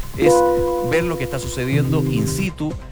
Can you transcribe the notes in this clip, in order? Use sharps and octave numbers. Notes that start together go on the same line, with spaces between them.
F4 B4
C3 D#3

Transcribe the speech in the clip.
es ver lo que está sucediendo in situ